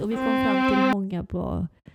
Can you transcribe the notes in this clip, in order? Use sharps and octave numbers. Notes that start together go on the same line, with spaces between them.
C4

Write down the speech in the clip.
Och vi kom fram till många bra